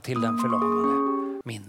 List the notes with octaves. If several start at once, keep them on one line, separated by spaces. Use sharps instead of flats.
A#3 D#6
D#6
A#3 C6
C#6
G#4 D#6
D#6
C#4 C#6
G4